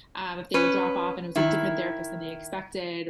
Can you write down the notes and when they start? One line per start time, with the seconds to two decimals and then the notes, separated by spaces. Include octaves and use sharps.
0.54 C#4 B4
1.36 D#3 E4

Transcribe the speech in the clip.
Um, if they would drop off and it was a different therapist than they expected